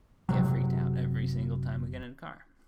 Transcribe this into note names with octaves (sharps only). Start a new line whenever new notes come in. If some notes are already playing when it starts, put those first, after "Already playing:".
F#1 C3 F#3